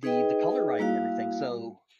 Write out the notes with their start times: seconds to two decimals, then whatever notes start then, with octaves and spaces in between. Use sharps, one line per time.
0.03 D#4 G#4 B4 D#5 G5
0.79 G3 A#3 E4 F#4 F5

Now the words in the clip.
the the color right and everything. So